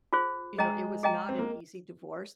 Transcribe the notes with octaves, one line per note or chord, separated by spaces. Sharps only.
F4 G#4 C5
G#3 G#4 D#5 G5 A#5
G#4 D#5 G5 A#5
C4
A#3